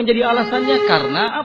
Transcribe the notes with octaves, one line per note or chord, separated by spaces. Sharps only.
G#4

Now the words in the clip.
menjadi alasannya? Karena